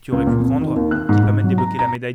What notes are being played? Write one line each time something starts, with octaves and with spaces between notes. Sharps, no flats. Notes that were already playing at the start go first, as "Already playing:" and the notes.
C#2
A#2
F2
D#3
D#2
F#6
G#2
G#2
F#3
A#5
A#5